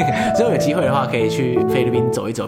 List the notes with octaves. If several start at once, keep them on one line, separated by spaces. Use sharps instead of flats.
F#5
A2 E5
F#5
E5
D5
E3
D5
A2 D5
E3 A4
A2 F#4
A4
F#4
A2 A4